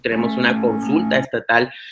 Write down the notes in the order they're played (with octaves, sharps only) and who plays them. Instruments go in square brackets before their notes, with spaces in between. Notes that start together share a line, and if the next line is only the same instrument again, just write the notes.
[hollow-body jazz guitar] A3 [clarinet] C#4
[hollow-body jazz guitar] A2
A2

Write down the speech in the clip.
tenemos una consulta estatal